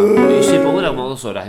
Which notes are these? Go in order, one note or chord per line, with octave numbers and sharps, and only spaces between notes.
B3
C#4
C#4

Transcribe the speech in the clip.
Y sí, pues dura como dos horas.